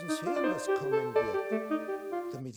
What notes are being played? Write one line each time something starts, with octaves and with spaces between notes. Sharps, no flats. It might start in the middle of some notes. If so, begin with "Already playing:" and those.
Already playing: D5
D#4
F4
D5
D#4 C5
G4
A4
A4 D5
G4
A3
D#4
G4
F4